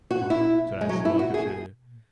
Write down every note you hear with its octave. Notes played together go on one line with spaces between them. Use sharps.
F#4
E4
G#3
F#3
E4
F#4
G#4